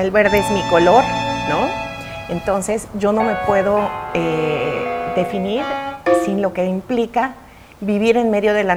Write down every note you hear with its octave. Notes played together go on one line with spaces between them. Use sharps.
A#1 C#4 E5 G#5 A5
B4 C#5 F#5 D#6
F2 F#4 G#4 G#5 A5 C6
B3
F5
C#4 D5
E4 F4 C5 F5